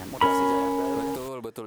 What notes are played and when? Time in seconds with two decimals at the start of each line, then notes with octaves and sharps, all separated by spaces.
0.21 C#4 A#4 B5